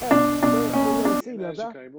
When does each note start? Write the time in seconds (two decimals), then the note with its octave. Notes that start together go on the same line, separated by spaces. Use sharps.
0.11 B2 D4
0.42 B2 D4
0.74 A#3 C#4
1.05 D4